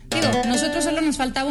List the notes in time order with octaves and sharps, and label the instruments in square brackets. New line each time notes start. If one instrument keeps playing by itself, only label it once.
[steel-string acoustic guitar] A#2
A2
B3
C4
D4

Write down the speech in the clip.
Digo, nosotros solo nos faltaba